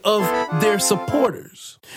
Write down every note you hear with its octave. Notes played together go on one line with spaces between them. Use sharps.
B3 E4 A4 C6
B5
D4 F4 G#4 F#5
F5
C4 F4 A4
A3 C4 E4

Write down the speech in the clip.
of their supporters.